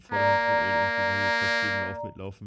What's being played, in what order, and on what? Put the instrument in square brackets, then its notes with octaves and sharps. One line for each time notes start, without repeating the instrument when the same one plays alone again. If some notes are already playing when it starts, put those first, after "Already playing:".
[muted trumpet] A#3 [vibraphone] D5 A#5